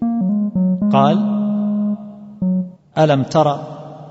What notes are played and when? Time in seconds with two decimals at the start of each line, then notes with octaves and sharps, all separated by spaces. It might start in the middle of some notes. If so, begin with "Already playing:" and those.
0.02 A#3
0.21 F#3
0.29 G#3
0.55 F#3
0.82 G#3
2.42 F#3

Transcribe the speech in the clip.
قال ألم تر